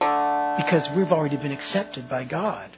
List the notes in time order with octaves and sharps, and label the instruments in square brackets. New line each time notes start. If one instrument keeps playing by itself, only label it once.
[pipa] D3 A3